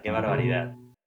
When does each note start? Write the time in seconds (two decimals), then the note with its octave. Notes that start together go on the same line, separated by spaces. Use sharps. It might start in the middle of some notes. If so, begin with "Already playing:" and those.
0.07 F#2
0.18 A2
0.28 C#3
0.38 B2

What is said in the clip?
qué barbaridad.